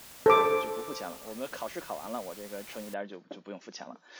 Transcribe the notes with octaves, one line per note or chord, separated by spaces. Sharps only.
A4 C5 D6